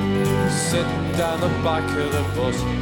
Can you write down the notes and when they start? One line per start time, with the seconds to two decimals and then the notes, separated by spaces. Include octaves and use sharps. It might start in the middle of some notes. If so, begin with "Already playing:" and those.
Already playing: G2 G3
0.15 D3
0.39 F#3
0.64 E2
0.89 E2
1.14 E2
1.38 C3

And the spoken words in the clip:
sitting down the back of the bus?